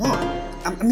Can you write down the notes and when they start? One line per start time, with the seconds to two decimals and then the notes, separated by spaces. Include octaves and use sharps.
0.05 C#3
0.13 F3
0.22 F4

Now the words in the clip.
on. I'm, I'm